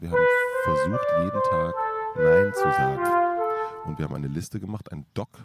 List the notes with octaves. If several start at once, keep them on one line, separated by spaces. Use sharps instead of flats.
B4
C5
D5
C5
A4
B4
G4
F4
A4